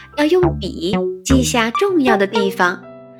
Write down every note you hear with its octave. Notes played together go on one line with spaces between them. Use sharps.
D2
F#3
D#2
D6
G4
A#4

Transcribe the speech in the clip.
要用笔记下重要的地方，